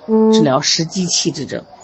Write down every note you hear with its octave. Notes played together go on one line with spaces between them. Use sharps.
A3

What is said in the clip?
治疗食积气滞症。